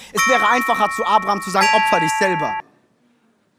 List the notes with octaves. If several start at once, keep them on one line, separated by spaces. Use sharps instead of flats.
C#6 E6 A#6 D7
A5 G#6 B6 D7 F7